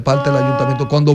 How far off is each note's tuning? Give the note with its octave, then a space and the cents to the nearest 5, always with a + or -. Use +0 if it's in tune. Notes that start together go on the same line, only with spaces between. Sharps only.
C#4 +25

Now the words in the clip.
parte del ayuntamiento. Cuando